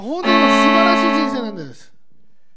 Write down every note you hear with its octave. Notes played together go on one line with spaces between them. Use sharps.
A3 C#4